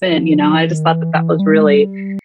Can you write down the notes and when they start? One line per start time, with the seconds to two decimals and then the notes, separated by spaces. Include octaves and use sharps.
0.12 F3
0.38 F#3
0.54 E3
0.72 D#3
0.88 E3
1.14 E3
1.39 G3
1.53 G#3
1.65 G3